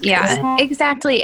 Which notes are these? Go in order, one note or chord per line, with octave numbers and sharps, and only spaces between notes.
G3
C3
C#3
C4